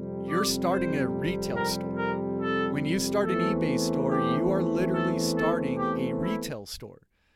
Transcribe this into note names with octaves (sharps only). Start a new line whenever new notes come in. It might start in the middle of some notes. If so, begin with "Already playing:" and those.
Already playing: F2 C3 G3
D5
C5
A#4
A#4
A4
E2 E3 A3 C4 A4
G4
A4
A4
G4
E4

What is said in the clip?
you're starting a retail store. When you start an eBay store, you are literally starting a retail store.